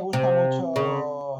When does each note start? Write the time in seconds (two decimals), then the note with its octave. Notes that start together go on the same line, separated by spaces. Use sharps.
0.13 C3
0.76 C#3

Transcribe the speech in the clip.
gusta mucho